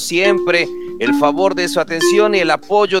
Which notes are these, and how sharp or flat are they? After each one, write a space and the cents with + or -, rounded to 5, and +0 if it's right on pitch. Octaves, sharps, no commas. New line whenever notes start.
F4 +30
D4 -45
F4 +5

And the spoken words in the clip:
siempre el favor de su atención y el apoyo